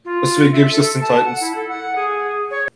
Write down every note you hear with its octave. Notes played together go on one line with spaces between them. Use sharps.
F4
E5
A4
A5
F#5
E4
A4
F#5
G#4
C#5